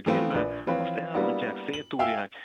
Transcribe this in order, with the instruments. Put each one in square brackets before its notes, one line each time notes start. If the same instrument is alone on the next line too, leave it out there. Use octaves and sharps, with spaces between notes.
[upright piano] E3 F3 A3 B3 C4 F4
A#1 D4 B4
E3 F3 C4 F4 B4 C#5
G3 A#3 B3 D4 E4 F#4
F#7
E5 F5 G5 G#5 E6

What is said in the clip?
génbe, azt elrontják, széttúrják,